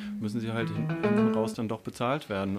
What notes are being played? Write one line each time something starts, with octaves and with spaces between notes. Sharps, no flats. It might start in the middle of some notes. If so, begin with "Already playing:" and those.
Already playing: G#3
E3
D#3
E3
G#3
A3